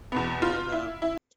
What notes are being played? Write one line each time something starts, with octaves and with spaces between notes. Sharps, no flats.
E2 B2 B3
F4
E4
E4